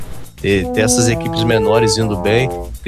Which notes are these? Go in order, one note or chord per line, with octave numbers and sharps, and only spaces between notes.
B3
E3
A4
F2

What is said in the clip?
Ter, ter essas equipes menores indo bem, que